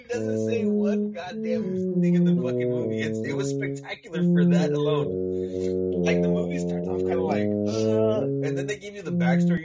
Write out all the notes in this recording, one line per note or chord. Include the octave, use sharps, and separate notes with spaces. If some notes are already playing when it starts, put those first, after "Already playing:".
A2
G#3
A3
F#3
F3
B2
A2
C#3
F3
D3
F#2
F#2
F2
F2
F#2
G#2
A2
C#3
F3